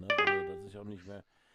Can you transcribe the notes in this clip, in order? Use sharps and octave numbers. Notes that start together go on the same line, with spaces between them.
D5
G#4
G4